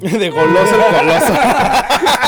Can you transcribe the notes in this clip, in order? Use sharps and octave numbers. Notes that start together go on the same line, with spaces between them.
A#4 B4